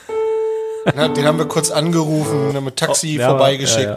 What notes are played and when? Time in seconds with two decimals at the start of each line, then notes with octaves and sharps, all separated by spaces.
0.09 A4
1.01 E2 D3 A4
2.22 A2 E3